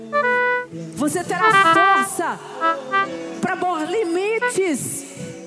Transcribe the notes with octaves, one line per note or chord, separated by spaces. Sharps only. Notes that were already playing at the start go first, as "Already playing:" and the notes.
D5
B4
A4
G4
E4
G4
E4
G4
B4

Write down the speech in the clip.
Você terá força para pôr limites.